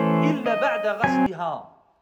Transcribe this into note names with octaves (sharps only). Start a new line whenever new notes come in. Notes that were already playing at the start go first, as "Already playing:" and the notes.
Already playing: E3 A3 C#4 C5
D#5
F#3 C4 G#5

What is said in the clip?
إلا بعد غسلها